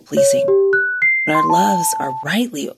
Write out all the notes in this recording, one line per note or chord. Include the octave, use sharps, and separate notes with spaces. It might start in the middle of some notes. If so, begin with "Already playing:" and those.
C#5
G4
F#6
C7
C6
A5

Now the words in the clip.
pleasing. When our loves are rightly